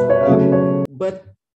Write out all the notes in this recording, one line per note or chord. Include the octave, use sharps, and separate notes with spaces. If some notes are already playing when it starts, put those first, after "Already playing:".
Already playing: B2 G3 B4 E5
C#5
C#3 F#3 A3
C#5